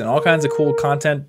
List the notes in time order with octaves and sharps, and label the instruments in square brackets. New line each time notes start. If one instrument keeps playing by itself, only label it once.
[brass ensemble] A#4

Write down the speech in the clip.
and all kinds of cool content